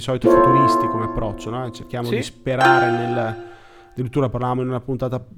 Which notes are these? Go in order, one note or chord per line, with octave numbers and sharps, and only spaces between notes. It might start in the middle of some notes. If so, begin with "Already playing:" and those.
B3 E4 F4 A4 C5 C#5
F4 G5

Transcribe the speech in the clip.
solito futuristi come approccio, no? cerchiamo sì. di sperare nel, addirittura parlavamo in una puntata